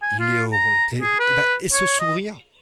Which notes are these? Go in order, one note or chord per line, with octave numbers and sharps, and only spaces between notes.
G#5
F4
A#5
G#4
B4
C#5
D#5